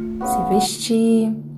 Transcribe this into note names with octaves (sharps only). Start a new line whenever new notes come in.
C#3 B3 F#4